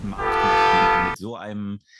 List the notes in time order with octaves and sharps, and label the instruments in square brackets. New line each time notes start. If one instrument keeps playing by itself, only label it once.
[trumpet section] B3 F4 G4 A4